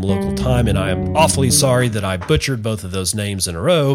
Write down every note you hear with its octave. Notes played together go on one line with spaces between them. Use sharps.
G3
C#2
C#2
F#2
D3
F#3
F#2
F#2
F#2
D3